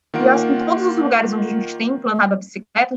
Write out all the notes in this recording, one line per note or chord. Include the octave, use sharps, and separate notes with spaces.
D#3 A#3 F4 A#4 F#5 D7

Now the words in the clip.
E acho que em todos os lugares onde a gente tem implantado a bicicleta, a